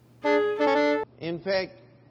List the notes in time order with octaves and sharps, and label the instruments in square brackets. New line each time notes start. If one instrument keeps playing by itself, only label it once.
[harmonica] D4 [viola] G#4
[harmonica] D4 [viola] A4
[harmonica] C#4
D4